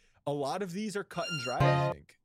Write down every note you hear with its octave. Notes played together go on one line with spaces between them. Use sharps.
F6
C#3 F3 F4 D#5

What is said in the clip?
A lot of these are cut and dry, I think.